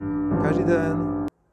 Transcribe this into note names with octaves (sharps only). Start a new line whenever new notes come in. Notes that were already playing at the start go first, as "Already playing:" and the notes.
Already playing: A1 G2
A1 G2 F3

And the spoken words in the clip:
Každý den,